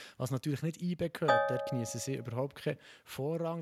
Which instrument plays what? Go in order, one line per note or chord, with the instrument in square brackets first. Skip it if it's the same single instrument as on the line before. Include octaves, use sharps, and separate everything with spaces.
[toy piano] C#5 D#5 G#5 D#6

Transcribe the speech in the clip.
was natürlich nicht IB gehört. Dort genießen sie überhaupt keinen Vorrang.